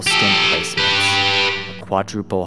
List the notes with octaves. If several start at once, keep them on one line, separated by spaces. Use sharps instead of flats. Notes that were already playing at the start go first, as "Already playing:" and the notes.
G4 A4
G4 B4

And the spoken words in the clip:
stent placements, a quadruple